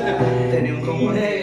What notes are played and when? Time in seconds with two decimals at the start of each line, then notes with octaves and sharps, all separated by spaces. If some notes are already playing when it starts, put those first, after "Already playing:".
Already playing: C2 F5 G#5
0.20 B2 B3
0.60 B2
0.99 G#3 B3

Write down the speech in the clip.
Tenía un compa Eh,